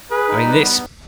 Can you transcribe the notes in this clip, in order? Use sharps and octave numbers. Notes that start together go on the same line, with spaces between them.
G#4 B4
D#4
G3
B3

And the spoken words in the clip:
I mean, this